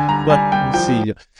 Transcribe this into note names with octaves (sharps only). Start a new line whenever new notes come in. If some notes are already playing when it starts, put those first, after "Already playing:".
Already playing: D3 G#5
G3 A#5
G3 G#5
G3 G5
F3 G5